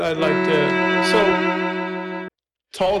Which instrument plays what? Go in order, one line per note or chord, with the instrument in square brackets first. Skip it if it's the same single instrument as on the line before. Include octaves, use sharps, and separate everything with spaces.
[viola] F#3 E4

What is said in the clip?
I'd like to. So, tall